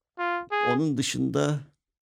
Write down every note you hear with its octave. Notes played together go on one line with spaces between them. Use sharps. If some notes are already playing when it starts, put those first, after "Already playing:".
F4
G#4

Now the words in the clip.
onun dışında